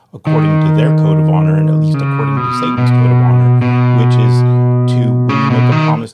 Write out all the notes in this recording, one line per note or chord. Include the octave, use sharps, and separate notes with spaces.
D#3
C#3
B2
B2
B2
C#3
B2
D#3